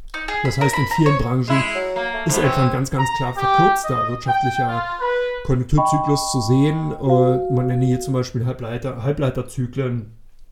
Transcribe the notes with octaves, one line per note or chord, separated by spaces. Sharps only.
D#4
G#4
B5
A#4
B5
A#5
C#5
G#3 E4
F#3
A#3
A3
G#2 B3
E3 C4 C#4
A#5
G4
D#5
G5
F4
B4
D#5 G5 B5 C#6
F#4 F5